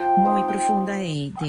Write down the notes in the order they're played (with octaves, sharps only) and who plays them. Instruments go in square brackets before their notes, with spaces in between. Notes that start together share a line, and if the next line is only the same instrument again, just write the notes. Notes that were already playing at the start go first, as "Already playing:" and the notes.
Already playing: [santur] F3 F4 G5
C4 D#4
G5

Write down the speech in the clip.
muy profunda de,